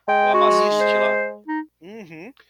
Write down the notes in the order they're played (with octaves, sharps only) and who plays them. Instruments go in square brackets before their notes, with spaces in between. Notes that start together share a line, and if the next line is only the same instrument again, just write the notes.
[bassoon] G#3 [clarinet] G5
[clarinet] F#4
C5
D#4